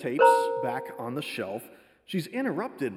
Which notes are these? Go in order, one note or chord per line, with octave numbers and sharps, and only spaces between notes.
A#4 C5 A#5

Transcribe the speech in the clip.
tapes back on the shelf, she's interrupted